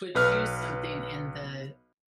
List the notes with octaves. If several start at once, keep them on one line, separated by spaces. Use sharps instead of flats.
B1 B4 F6